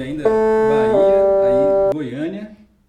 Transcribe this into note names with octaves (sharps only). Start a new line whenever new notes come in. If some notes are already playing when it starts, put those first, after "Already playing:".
A3
G3